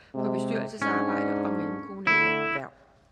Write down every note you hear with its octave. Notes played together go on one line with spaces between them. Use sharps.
C3 G#3
G#2 C#4 D4
D3 A3 E4